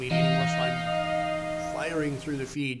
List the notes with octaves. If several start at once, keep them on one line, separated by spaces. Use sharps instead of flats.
E3 D#4 D#5 F5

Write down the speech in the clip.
media anymore so I'm firing through the feed